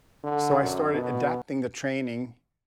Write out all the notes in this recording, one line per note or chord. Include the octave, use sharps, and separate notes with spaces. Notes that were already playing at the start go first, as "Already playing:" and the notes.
D3
F#2
B2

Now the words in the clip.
So I started adapting the training